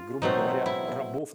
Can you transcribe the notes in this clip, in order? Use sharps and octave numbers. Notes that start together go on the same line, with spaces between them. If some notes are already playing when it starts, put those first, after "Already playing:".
Already playing: F4
B2 F#3 A3 C4 D#4
E4